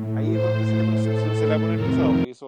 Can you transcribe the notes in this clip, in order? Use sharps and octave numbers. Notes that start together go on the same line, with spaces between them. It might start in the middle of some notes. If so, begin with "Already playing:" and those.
Already playing: A2
A2 C5
A2 A4
F2 C3 D#3 A#4